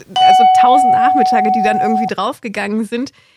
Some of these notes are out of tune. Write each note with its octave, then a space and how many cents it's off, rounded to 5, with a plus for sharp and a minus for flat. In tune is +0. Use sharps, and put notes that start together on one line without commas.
F#5 +15